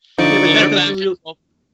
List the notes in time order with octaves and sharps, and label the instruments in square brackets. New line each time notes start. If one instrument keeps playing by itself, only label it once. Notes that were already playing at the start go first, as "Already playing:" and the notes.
[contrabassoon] D3 [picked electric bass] F3 [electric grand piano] D#4 [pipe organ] D5 C#6 D6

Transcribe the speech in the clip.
Yeah, but so that doesn't really.